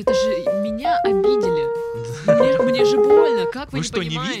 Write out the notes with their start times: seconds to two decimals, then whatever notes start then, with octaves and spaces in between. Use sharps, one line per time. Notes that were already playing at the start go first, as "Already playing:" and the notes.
0.07 C5
0.46 D5
0.84 F5
1.04 G4
1.24 G#4
1.43 A#4
2.28 D5
2.40 C5
2.59 C5
2.79 G#4
2.97 G#4
3.10 G#4
3.17 A#4